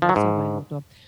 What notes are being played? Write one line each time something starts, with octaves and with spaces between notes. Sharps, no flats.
F3
F#3
G#2